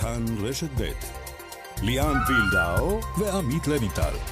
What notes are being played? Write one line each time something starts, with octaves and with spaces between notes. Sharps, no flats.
D#6
F#5
E6
D#6
F6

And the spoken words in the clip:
כאן רשת ב' ליאן וילדאו ועמית לויטל.